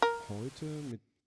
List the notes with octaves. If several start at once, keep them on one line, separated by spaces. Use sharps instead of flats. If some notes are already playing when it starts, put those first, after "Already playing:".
A#4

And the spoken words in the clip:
heute mit